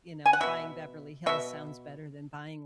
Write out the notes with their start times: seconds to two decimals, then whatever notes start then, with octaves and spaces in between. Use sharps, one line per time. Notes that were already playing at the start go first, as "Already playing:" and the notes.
0.26 G#5
0.33 F#5
0.40 B2 B3 E5
1.26 B2 B3 E5